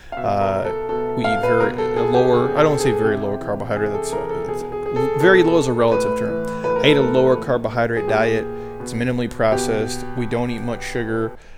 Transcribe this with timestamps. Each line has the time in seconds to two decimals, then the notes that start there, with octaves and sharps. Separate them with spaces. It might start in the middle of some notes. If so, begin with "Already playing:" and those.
0.12 F5
0.17 B2 E5
0.41 A#4
0.65 A4
0.89 B2 A4
1.24 F5
1.43 B4
1.60 B2 A#4
1.78 A4
1.96 G#4
2.15 G4
2.32 B2 G#4
2.57 A4
2.81 G#4
3.04 C3 G4
3.40 E3
3.76 C3 G#4
3.94 A4
4.12 E3 A#4
4.30 A4
4.49 B2 G#4
4.72 G#4
4.86 G#4
4.96 A4
5.20 B2 A4
5.92 A2 B4
6.28 E3
6.64 A2 B4
6.76 A#4
6.88 A4
7.00 E3 A#4
7.36 A#2
7.97 G#4
8.08 A#2 G4
8.80 B2
9.52 B2 G4